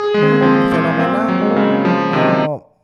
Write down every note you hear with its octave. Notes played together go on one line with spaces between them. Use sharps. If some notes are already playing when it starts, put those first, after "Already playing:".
Already playing: G#4
G#3
C4
A#3
F3 C4
A#2
A#3 C4
F#3
G#3
A#3
C#3 G#3
F3 F#3
C3
F#3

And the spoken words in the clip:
hmm, fenomena eh